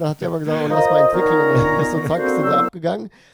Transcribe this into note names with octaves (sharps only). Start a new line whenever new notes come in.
F4 A#4 C5 D#5
A#2 D#3 B3 A#4 C#5 A#5
D3 A#3 C4 F#4 C5
C2 A#2 F#3 B3 E6